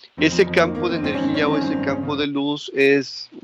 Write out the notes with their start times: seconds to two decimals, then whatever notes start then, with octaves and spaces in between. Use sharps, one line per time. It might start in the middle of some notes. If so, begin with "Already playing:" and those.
0.17 F1 C4
0.32 F2
0.47 F2
0.60 D#3 A#3
0.74 F1 A#3
0.89 F1 C4
1.03 G#1 C4
1.14 G#1 C#4
1.24 C4
1.32 G#1 C#4
1.43 D#3 C4
1.53 C#4
1.61 G2 C4
1.74 G2
1.89 C#3 C#4
2.03 C#3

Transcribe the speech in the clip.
ese campo de energía o ese campo de luz es,